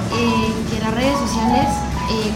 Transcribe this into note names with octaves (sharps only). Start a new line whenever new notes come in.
C#6
B5
B5
C#6
B5
A5
F#5
G#5
B5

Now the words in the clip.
eh, que las redes sociales, eh,